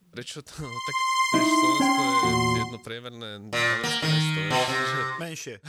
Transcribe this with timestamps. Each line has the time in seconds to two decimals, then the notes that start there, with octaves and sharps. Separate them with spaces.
0.59 C6
1.34 D#4 E4
1.80 C#4 C#5 G5
2.23 E2 A#2 F#4
3.53 A#2
3.84 A#3
4.02 D#3
4.50 B2
4.68 C3